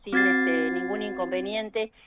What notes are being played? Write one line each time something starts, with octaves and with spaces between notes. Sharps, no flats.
C4 F#4 G#6 A6 C7